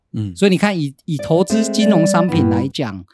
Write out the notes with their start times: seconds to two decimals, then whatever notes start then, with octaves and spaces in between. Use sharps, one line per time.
1.19 D5
1.50 G#3 A3 C4
1.80 G3 D5
2.29 G2 B3 E4